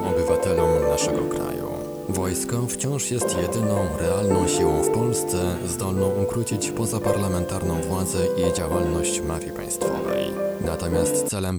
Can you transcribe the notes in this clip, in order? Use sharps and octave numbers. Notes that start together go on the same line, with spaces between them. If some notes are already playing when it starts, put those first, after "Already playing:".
Already playing: F2 E3 A3 A4
B4
C5
C5
B4
A4
B4
C5
D5
E2 D3 F3 A3 D5
F2 C3 G3
A2 E3 G3 C5
C5
C5
D5
C5
B4
F2 D3 F3 A3 A4
F4
G4
A4
B2 A3
B4
G2 D3 F3
D5
C5
E2 C3 E3 G3
B4
C5
G2 F3 A3 C5
F2 E3 G3 C5
D5
D5
C5
F2 D3 A3 B4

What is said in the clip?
obywatelom naszego kraju. Wojsko wciąż jest jedyną realną siłą w Polsce, zdolną ukrócić pozaparlamentarną władzę i działalność mafii państwowej. Natomiast celem